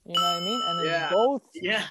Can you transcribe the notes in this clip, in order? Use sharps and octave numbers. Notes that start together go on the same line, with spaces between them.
E6 F#7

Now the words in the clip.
You know what I mean? And it's yeah. both yeah.